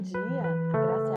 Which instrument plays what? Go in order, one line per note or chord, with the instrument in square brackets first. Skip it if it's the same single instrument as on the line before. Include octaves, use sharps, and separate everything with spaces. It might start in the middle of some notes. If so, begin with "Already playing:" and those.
Already playing: [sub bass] F#3
[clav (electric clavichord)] B4
[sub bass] E3
[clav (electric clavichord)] B4
[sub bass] C#3 [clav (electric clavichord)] A3